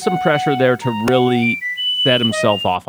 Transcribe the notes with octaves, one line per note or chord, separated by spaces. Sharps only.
F#5
A#5
F#5
D7
B6
F#7
D#5
F7